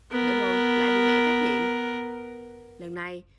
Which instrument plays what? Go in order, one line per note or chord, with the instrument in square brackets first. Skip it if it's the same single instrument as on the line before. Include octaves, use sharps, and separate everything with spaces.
[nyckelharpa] B3 A#4